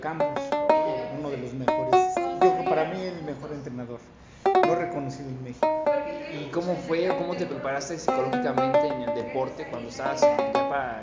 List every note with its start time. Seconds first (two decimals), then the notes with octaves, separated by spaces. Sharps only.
0.20 D4
0.36 C#4
0.52 D4
0.69 D#4
1.68 D#4
1.93 F#4
2.17 F4
2.41 F#4
2.66 F#4
4.46 G4
4.55 F#4
4.63 F4
5.63 D#4
5.86 D4
7.10 C#4
8.08 C4
8.33 B3
8.58 C4
8.74 D4
8.90 D4
9.07 D4
10.06 D#4
10.22 D4
10.39 C#4
10.55 C#4